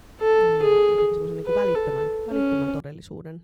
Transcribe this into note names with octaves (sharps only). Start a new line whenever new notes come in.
A4
G#4
B4
A4
C#4